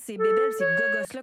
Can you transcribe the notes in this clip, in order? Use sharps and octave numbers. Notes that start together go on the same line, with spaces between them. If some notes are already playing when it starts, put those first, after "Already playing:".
A4
C#5